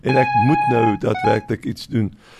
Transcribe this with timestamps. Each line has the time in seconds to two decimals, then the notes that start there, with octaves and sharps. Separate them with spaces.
0.09 G#5
1.14 F#5
1.24 G#5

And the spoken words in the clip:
en ek moet nou daadwerklik iets doen.